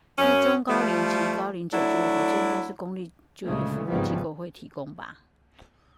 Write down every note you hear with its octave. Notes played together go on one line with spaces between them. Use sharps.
F#2 C#4
F3 G3 A3
F#3 A3 D4 E4
D2 A#2 C#3 G#3 A3
G#1 E2 C#3 F3 G3 B3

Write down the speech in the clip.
因为中高龄及高龄者就业服务，这应该是公立就业服务机构会提供吧？